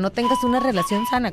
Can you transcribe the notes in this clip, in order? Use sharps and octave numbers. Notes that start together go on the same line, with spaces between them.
B5
C#6
C#6
B5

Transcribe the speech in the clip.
no tengas una relación sana